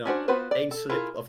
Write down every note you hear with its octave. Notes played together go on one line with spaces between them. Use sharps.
C#4 D4 F#4 C5
B3 F4 F#4 B4 C5
D5
A4
E4 F4 G#4 A#4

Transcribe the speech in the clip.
dan één slip of